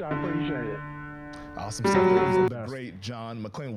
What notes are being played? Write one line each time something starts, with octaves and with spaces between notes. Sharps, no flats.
D3
G3
F#3
F#3